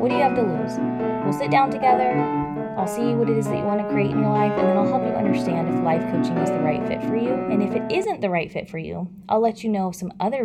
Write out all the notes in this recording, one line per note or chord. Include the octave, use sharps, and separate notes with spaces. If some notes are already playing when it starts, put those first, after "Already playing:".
Already playing: B2
F#3 B4
B2
A3
B2
A3 A4
D3
D3
A3
G#4
A3 F#4
D3
A4
D3
A3
G#3
C#3
C#3
G#3
G#3
C#3
C#3
G#3
F#3 C#5
B2
A3
B2
F#3
B2
A3
B2
F#3 D5
B2
A3
B2
F#3
B2
A3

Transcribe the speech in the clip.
What do you have to lose? We'll sit down together. I'll see what it is that you want to create in your life, and then I'll help you understand if life coaching is the right fit for you. And if it isn't the right fit for you, I'll let you know some other